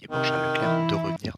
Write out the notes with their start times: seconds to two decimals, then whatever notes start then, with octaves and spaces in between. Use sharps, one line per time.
0.11 C3 D#3
0.59 E3 E4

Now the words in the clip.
et pour Charles Leclerc de revenir